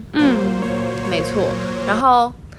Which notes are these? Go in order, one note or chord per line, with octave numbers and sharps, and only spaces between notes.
A#2 F#3 A#3 C5
C#5
C#5